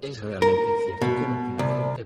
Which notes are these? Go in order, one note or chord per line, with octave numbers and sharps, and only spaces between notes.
A#4
B2
C2